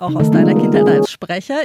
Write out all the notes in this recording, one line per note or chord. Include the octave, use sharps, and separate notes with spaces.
C#3 D#4
D#3 A3 A4
D#3 G3 G#3 B3 D#4 F4
A#4
C#4 G#4
C#4 G#4